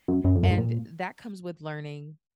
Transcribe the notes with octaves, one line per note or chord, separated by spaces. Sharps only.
F#2
F#2
F2
F#2
G#2
A#2